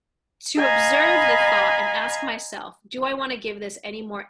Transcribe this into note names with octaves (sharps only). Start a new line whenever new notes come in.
D#5 F5 G#5 A#5 B5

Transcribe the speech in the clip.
to observe the thought and ask myself do i want to give this any more